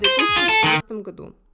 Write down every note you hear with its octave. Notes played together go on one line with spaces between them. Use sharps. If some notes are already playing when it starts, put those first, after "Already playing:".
C5
G#4
F4
A4
D#3